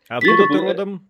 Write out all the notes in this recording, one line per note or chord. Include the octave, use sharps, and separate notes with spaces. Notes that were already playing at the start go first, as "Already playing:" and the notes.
C#6 A6 B6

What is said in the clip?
А откуда ты было, родом?